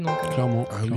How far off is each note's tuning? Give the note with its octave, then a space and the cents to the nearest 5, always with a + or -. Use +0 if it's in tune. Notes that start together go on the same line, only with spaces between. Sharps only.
A4 +0 C5 +0 G5 +0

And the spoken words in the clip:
Donc, euh, Clairement. Ah clairement.